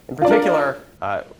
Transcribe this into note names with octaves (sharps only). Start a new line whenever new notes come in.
D4 F4 A#4 D5